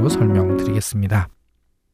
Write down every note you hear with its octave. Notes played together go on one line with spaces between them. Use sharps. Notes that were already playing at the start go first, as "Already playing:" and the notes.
Already playing: C#4 E4
F#3
F#3
C#4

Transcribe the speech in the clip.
후 설명드리겠습니다.